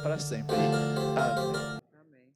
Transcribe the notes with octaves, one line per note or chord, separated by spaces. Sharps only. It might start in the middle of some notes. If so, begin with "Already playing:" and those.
Already playing: D3 A#4 D5
D2 D3 F3 G4 C5
A#4 D5
G4 C5
F4 A#4
G4 C5
A#4 D5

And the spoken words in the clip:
para sempre. Amém. Amém.